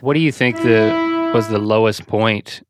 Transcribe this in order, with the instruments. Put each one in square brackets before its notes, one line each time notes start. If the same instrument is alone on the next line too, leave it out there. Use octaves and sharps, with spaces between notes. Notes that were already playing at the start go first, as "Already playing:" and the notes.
[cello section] E4